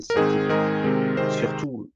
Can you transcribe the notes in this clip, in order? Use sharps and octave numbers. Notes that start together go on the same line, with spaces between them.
A#4
G#2 D#3 G#3 C4 G#4
G#2 D#3 G#3 C4 A#4
C3 D#3 G#3 C4
C3 D#3 G#3 C4 C5